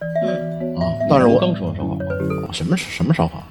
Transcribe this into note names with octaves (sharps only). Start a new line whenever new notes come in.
E3 D5
E5
B3 F#4 C#5
D5
E3
B3 F#4 C#5
A2 E5
G3 B3 E5
A2 D5
G3 B3
F#2
D3 F#3 C#4 E4
F#2 C#5
B4
D3 F#3 C#4 E4 G4
A4